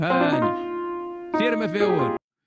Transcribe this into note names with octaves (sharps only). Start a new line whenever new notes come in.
C4
D4
D#4
F4
D#4
G#4
G4
F4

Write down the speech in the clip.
هاني سير ما فيها والو.